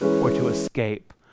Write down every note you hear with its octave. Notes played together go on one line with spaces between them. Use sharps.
E3 G#3 C#4 G#4 B4